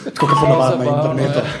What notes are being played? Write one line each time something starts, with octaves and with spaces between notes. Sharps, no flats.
B5
C#6
A5
E5
B5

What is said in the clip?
tako kot ponavadi na internetu.